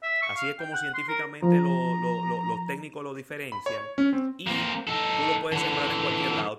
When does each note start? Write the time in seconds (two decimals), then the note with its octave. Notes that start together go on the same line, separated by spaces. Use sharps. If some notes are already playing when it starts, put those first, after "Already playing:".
0.03 E5
0.22 C#6
0.37 F5
0.59 G5
0.73 F#5
0.94 C6
1.08 A#4
1.43 F3 A#5
3.52 B5
3.66 C#5
3.78 C#5
3.98 C#4
4.13 C4
4.47 A#3 C4
4.88 D#4 A4
5.52 D3 E3